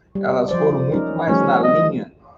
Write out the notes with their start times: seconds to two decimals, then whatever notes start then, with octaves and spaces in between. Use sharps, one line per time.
0.15 G3
0.49 F3 C5 D5
0.92 C#4 D#4 A#4
1.28 F3 G3 A3 C#4
1.63 D#5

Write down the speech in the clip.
elas foram muito mais na linha